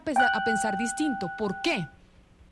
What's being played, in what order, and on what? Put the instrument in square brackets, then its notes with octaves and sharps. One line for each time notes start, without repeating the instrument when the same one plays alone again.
[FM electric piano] G5 F#6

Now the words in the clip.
pensar, a pensar distinto. ¿Por qué?